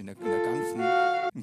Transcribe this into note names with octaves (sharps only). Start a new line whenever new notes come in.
F4 A4
F#4 F5